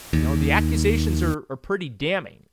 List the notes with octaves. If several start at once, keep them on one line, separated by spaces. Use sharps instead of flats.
D#2